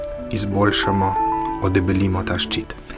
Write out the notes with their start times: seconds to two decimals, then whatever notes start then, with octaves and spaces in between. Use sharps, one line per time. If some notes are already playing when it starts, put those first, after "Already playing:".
Already playing: D5
0.18 B3
0.51 E4 G4
0.83 C#4 A5
1.00 A5
1.16 E4 A4 A5
1.32 B5
1.48 C#4
1.81 E4 A4
2.13 A3
2.45 E4 A4